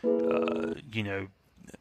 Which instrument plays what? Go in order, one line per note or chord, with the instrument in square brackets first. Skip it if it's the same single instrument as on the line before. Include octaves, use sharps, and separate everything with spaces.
[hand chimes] A#3 E4 G#4 B4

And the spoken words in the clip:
uh, you know